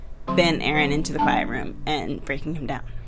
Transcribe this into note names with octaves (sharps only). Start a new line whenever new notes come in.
D3 F#3 C4 C6
D3 F#3 C4
G3 B3 D4 A5